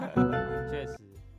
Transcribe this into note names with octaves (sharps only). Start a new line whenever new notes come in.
C#2 B2 F#3 B3 E6 F#6
C2 A4 F5 F#6 A6